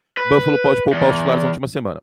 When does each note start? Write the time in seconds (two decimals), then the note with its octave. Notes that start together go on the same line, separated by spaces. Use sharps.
0.18 B4
0.93 E2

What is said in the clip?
Buffalo pode poupar os titulares na última semana.